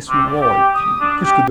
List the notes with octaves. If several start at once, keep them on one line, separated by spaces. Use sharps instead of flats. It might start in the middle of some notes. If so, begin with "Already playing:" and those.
C3
D5
G4
D#6
D4
G4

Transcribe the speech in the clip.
souvent, et puis plus que de